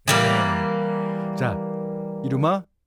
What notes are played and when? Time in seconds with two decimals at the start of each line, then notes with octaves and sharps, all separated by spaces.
0.08 E3 G3 A#3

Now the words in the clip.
예. 자, 이루마